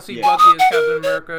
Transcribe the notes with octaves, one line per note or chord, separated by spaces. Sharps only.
G#5
D#6
F#5
A#4
C#5